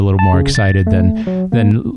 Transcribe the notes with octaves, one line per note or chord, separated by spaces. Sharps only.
A5
C#3
A6
A3
F#3
A#3